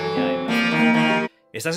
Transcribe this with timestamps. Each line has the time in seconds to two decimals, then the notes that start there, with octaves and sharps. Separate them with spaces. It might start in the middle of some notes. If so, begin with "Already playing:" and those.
Already playing: E3 F#3 A4
0.17 C4
0.48 F3 G3 A#3
0.71 D#3 F3
0.79 A#3
0.94 D#3 F3
1.10 G4